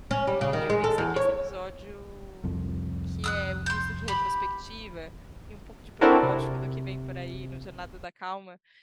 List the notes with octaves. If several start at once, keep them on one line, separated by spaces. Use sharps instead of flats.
C#4
G3
C#3
D#3
G#3
A4
E2
C#5
C2 F2
D#6 E6 F#6
C6 G6
G4 B5
C4 D4 E4 F#4 A4 A#4
C3